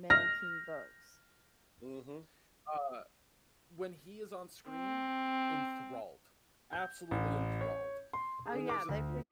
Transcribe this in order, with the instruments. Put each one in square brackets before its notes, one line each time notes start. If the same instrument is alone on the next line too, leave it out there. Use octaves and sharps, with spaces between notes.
[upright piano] F6 A#6
[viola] C4
[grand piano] G6
A1
C#5
C6
G#4
D6
D2